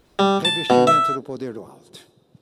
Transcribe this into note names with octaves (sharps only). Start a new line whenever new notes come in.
G3
A5
B2
E5